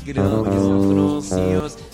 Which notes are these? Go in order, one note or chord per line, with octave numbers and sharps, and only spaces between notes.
G2
A2
G2
F#2